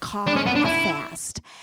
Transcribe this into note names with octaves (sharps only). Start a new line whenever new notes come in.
D4
C#4
B3
D4
E4